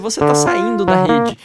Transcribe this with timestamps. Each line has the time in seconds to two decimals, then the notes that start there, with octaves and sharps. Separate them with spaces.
0.21 D3
0.47 F4
0.88 F#3
1.09 A#3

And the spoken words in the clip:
você tá saindo da rede.